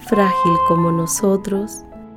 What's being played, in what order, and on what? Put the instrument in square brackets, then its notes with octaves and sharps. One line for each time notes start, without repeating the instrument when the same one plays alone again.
[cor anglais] C5